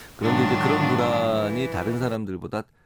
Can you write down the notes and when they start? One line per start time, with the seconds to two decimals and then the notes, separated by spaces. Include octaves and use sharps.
0.22 G#2 D3 D#3 F#3 D4 F4
1.33 E3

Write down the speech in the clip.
그런데 이제 그런 불안이 다른 사람들보다